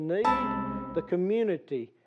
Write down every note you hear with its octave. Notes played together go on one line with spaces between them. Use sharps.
C2 G#3 C4 C#4 D#4 A5 B5 E6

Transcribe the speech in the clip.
need, the community